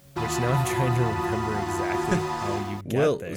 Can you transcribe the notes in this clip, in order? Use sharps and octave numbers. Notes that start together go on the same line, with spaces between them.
D#2 F4 F#4 A5 B5 D#6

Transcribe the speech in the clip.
which now I'm trying to remember exactly how you get well, there.